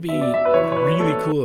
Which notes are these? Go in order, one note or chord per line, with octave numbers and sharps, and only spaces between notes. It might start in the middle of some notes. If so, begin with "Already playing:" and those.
Already playing: C#3
F#3 B3 D4 E5
D5
E5
B4
E3 C#5
C#5
B4
A3 D4 A4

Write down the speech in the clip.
be really cool